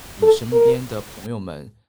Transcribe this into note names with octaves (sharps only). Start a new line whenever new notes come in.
A4
A#4